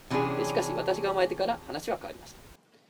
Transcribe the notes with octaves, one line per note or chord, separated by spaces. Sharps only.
C3 E3 F#3 C#4 D4 G#4